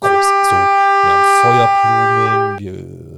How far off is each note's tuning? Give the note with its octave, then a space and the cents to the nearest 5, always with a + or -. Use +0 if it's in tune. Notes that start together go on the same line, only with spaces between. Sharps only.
G4 +20